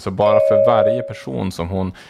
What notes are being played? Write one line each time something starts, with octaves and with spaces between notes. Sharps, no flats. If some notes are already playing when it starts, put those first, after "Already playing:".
C#5 D#5